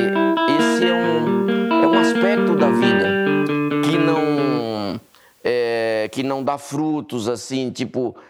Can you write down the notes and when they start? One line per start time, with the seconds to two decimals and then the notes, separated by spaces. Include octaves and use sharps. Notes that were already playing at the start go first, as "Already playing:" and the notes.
Already playing: G3
0.16 E4
0.37 E4
0.59 A#3
0.82 A#3
1.04 A#2
1.27 G3
1.48 A#3
1.71 E4
1.93 A#3
2.15 A#3
2.37 G3
2.60 A#2
2.82 G3
3.04 G3
3.27 D3
3.49 D3
3.71 D3
3.93 D3
4.16 D3
4.38 D3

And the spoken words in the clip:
esse é um, é um aspecto da vida que não, é, que não dá frutos assim, tipo